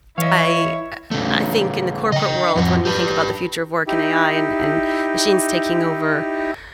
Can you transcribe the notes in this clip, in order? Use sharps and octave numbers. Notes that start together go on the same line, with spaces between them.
E3 E4 C#5 D#5 F5
C#3 A3
D#5 G5
F2 F#4
G4 B4
D#4 E4 G4